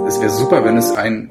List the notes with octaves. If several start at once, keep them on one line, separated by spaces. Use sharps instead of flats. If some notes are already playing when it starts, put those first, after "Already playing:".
Already playing: G3 A#3 G4
G3 D4 F4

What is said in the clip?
es wäre super, wenn es einen